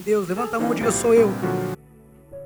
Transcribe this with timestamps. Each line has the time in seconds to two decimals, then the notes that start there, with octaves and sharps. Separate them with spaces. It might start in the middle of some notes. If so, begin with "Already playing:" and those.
0.36 G#4 A4
0.59 E3 A#3 C4 D4 D#4
0.81 B1 A2 F4 G4 C5 A6
1.16 C2 G2 A#2 C4
1.42 A#2 D3 F3 F#3 F4 F#4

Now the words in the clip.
Deus. Levanta a mão e diga: Sou eu.